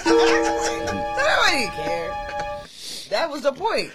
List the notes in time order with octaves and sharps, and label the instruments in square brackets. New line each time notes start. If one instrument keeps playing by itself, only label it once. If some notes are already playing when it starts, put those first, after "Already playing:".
[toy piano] E4 A#4 [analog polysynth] D5 G#5